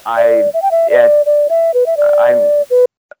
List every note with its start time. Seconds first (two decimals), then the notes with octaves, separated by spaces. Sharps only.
0.17 D5
0.54 E5
0.62 G5
0.71 E5
0.90 D5
1.26 D5
1.50 E5
1.74 B4
1.86 E5
1.97 D5
2.70 B4